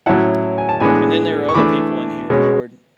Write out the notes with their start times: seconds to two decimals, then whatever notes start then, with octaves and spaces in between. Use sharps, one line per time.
0.06 A2 F#3 C#4 E4 F#5 A5
0.58 G#5
0.69 A5
0.80 A2 E3 G#3 B3 D4 G#5 B5
1.49 C#6
1.54 E3 A3 D4 B5 D6
2.30 B2 G#3 C#4